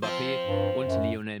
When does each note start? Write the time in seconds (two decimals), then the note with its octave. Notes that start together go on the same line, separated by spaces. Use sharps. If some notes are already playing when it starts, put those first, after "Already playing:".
0.02 F3 C4 C5
0.46 G2
0.82 F#2